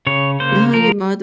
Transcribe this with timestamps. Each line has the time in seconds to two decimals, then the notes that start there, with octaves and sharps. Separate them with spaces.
0.07 C#3 C#5
0.40 A#3 C5
0.73 F3 A#4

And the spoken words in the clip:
یہاں یہ بات